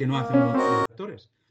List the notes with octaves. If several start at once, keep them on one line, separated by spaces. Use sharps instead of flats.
A#3
C#4
C4 C#4 F#4 A#4 D#5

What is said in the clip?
que no hacen muchos actores.